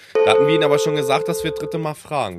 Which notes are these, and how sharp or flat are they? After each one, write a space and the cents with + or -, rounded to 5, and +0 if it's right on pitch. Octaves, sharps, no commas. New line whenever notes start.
A4 -5 C5 +0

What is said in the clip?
Da hatten wir ihn aber schon gesagt, dass wir das dritte Mal fragen.